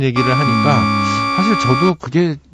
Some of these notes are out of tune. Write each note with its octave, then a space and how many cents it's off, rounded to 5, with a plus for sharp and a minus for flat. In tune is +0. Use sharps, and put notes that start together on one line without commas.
C#4 +0 D6 +0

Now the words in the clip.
얘기를 하니까 음... 사실 저도 그게